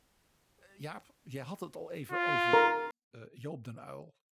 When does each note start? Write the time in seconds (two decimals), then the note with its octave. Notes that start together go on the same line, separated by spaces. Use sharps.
2.12 F4
2.53 A#4